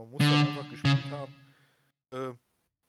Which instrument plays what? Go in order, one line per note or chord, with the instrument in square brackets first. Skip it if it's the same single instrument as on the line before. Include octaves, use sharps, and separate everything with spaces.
[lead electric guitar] D3
C#3